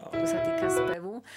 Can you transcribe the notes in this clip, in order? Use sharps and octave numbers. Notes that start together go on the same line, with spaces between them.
E4
E4
F#4
B4